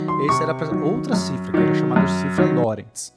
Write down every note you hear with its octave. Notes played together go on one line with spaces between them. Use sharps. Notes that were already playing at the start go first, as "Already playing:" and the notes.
Already playing: D#3 F#3
C6
C3 C#6
D#3 F#3
F#2
D#3 F#3
F#2
D#3 F#3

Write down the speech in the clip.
Esse era para outra cifra, que era chamada de cifra Lorentz.